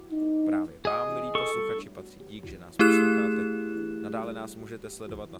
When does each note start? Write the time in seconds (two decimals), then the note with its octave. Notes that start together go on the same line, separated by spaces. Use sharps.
0.12 D#4
0.85 G#4 D#5
1.35 A4 C#6
2.79 A3 E4 G4 G#4 F#6 E7